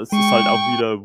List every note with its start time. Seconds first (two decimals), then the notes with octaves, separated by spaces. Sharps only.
0.12 G#3 G5 C#6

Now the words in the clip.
es ist halt auch wieder